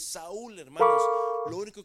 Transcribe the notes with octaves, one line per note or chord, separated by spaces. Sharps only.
A4 A#4 F5 B5 C#6 D6